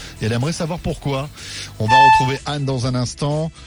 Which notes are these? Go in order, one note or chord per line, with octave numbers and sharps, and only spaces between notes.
A5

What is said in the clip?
Et elle aimerait savoir pourquoi. On va retrouver Anne dans un instant.